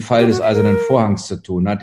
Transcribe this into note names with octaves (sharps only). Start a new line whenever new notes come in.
G4
F#4
E5
A#4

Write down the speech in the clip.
Fall des Eisernen Vorhangs zu tun hat.